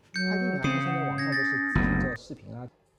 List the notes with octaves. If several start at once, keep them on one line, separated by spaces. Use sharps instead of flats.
F#3 G6 C#7
C#3 C4 D#6 C7
F#5
C#4 G#6 A#6
A6 A#6
F#1 D2 B3